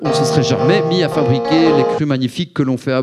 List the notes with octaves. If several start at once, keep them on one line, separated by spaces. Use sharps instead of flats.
C3 D#3 A#3
C3 D#3
A#2 F3
C#4
C4
A#3
A#2 F3 G#3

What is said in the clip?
on ne se serait jamais mis à fabriquer les crus magnifiques que l'on fait à